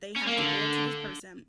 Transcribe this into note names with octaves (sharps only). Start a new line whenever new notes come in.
C#4
A#3
D3